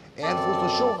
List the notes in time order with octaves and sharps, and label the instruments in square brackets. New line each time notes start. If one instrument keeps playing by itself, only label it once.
[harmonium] F#2 C4 A4 [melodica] D5 A5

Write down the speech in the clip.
er en frustration